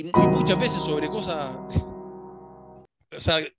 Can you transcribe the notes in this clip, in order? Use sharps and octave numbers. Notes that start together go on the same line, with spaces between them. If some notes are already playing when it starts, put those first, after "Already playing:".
C2 D#3 F#3 D#5 B5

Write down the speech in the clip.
muchas veces sobre cosas. O sea,